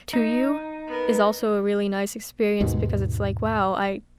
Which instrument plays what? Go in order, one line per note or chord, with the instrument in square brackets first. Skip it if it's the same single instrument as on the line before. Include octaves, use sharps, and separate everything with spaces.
[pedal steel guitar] D#4
[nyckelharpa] B3 A#4
[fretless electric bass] D#2 G#2 B2 G#3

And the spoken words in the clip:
to you is also a really nice experience because it's like, wow, I